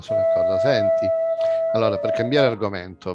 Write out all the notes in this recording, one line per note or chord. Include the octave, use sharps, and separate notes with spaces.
E5
E5
D5
E5
E5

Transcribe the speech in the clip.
sono d'accordo. Senti, allora per cambiare argomento,